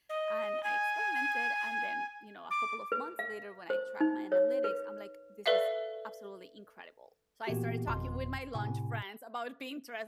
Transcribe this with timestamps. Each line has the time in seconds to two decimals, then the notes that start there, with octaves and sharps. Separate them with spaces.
0.09 D#5
0.64 G#5
2.51 D6
2.92 B4
3.19 F5
3.70 C5
4.00 D#4
4.32 C#5
4.64 B4
5.46 A4 B4 D5 E5 F5
7.47 A#2 E3 A#3 B3 F#4 G4
7.87 G1 F2 B2 C6
8.55 A2 C3 G#5